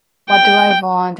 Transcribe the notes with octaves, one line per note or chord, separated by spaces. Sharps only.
G5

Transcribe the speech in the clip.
what do I want?